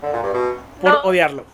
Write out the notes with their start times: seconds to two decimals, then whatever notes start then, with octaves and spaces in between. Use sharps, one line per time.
0.03 D3
0.13 A#2
0.23 G2
0.33 B2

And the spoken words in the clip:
Por No, odiarlo.